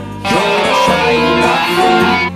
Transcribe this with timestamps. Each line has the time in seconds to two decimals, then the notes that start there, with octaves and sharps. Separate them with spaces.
0.24 G3 D5
0.35 D#5
0.40 F3
0.45 D5
0.55 F#3 C#5
0.70 G3 C5
0.86 F#3 B4
1.00 F3 A#4
1.16 E4
1.27 F4
1.37 F4
1.47 E3
1.61 F3
1.68 F4
1.77 F#4
1.87 F4
1.97 F#4
2.08 B3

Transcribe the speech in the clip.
שורשיי נחים,